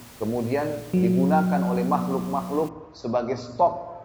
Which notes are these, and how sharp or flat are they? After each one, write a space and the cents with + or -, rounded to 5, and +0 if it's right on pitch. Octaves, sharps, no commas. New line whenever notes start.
F#3 -20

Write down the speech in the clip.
kemudian digunakan oleh makhluk-makhluk sebagai stok